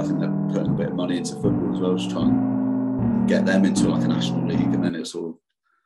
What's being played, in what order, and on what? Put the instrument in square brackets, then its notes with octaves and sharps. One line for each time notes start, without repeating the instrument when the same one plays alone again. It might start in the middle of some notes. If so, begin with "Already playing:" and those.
Already playing: [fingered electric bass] D#3 G3 D4
C#3 E3 G#3
A#2 F#3 B3 D4
B2 G#3 C4
A#2 G3 A#3
C3 F3 A#3 D4
B2 F#3 A3 C#4